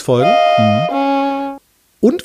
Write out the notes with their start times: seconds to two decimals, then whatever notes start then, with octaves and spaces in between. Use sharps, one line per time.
0.20 D#5 F5
0.92 C#4